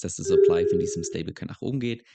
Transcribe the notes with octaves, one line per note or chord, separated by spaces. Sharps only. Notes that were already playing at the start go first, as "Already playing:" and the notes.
G4
F4 G#4